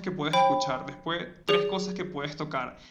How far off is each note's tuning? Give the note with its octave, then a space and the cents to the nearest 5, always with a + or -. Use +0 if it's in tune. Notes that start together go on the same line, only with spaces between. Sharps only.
C#5 -45 G5 +15 B5 +10
G#4 -25 D5 -30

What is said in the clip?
que puedes escuchar, después tres cosas que puedes tocar.